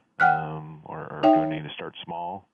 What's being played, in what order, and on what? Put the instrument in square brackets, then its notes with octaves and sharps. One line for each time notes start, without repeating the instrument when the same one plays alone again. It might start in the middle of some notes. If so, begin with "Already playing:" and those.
[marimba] F#5 G5 F6 F#6
D#4 C#5 E5 G5